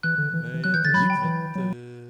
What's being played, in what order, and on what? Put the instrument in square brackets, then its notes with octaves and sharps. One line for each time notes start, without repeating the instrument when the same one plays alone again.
[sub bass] E3 [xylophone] F#6
[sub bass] D3
E3
E3
[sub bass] F#3 [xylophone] F#6
[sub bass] E3 [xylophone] G6
[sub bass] D3 [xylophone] A6
[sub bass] F#3 [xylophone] B5
[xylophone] G5
[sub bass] E3
F#3